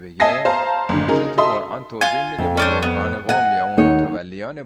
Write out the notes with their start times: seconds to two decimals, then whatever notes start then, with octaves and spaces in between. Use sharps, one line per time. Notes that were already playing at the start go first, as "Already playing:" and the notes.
0.20 D#5 E5 G#5 A5 A#6 C7
0.45 C5 F5 A5 A#5
0.89 F#1 D3
1.08 C#3 D#4 G#4 A#4
1.37 A4 D#5 E5 C6 D#6
2.01 F4 G#5
2.38 F2
2.57 C#4 D4 C5
2.83 B3
3.29 D#5 F#5 G#5
3.77 D#2 D#4 C#5